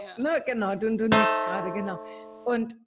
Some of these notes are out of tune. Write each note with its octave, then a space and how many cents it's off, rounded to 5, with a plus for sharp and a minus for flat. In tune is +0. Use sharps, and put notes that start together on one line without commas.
A3 +0 D#4 +0 C5 +30